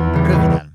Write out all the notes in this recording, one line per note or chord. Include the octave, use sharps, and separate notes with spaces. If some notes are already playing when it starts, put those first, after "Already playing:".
Already playing: E2
C#3 G3
C#2